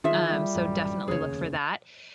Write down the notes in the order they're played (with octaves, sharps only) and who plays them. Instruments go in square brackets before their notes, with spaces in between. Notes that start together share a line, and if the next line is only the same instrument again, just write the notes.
[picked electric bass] D#3 [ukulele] F4 G#4 E5
[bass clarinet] G3
[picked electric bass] A1 F#2
[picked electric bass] F1 D#2 C#3 [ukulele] G#4 C#5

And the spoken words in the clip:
Um, so definitely look for that.